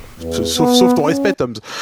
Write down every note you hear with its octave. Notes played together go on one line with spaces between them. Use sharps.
E2
B3
C#4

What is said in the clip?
sauf, sauf ton respect, Toms.